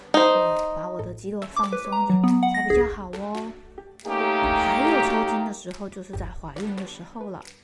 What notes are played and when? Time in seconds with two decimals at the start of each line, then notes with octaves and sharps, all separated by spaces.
0.14 D#4 C5
1.56 D6
1.73 B4
1.92 A#5
2.10 F#3
2.24 B3
2.43 F#5
2.54 A#6
2.70 G#4
4.06 A3 A#3 C#4 D#4 G4